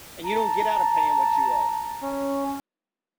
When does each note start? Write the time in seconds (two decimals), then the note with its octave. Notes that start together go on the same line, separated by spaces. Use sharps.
0.25 A5 A#5
2.02 C#4